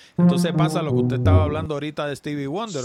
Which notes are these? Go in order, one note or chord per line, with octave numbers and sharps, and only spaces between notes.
F3
D#3
B2
F#2